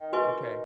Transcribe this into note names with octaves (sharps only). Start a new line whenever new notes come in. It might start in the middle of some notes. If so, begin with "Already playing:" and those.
Already playing: D#3
F#4 B4 D#5 G#5 C#6